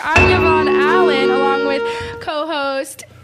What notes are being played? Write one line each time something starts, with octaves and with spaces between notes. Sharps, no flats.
D2 F#4 E7
A#4